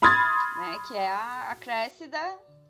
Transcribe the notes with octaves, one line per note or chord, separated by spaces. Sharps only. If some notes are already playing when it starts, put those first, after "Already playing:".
B5 C6 D#6 F6 G#6 A6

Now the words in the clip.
né? Que é a, a Cressida